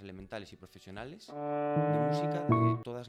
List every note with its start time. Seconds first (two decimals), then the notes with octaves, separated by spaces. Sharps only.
1.33 D3
1.76 D#3
2.49 A#2 E4 C#6